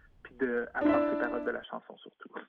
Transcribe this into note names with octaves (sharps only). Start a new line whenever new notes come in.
D4 E4 D5 E5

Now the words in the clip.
puis d'apprendre ses paroles de la chanson surtout.